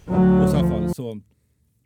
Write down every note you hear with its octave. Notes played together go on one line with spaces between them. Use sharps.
D2 F#3
F3